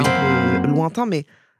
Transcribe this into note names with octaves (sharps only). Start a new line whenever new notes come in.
F#2 A#3 C4 C5 F5 F#5 B5